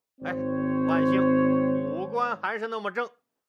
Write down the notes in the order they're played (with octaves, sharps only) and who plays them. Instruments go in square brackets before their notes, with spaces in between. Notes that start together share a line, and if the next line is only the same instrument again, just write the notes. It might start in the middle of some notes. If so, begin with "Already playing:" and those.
[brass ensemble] G#1 C4 C5 C#5